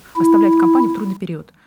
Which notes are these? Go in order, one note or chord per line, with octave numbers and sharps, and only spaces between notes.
E4